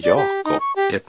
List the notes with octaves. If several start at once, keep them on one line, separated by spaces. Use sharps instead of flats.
D5
G4
D#4
C#6
G4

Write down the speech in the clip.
Jakob ett